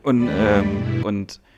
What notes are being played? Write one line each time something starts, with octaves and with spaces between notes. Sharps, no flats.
D#2 G#3 A3 G4 D5 B5
G2 B2 E4